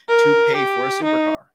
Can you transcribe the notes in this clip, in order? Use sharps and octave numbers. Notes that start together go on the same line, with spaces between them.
A#4
G4
D#4